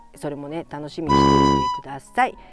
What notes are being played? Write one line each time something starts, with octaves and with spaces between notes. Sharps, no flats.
C#2 B5